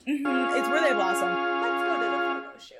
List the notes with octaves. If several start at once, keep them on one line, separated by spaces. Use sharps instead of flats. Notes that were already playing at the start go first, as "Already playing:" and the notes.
C#4 F4 G#4 F5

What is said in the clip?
Mhm, it's where they blossom. Let's go to the photo shoot.